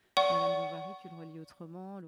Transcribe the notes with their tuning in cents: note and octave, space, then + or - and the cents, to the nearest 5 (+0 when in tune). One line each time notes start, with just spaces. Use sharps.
D5 -40 F#5 +25 C#6 +0